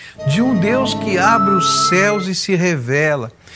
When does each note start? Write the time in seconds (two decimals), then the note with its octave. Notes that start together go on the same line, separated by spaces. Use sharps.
0.18 G#1 C#3 A3 D#5
1.22 E6
1.89 D3 C7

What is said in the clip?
de um Deus que abre os céus e se revela.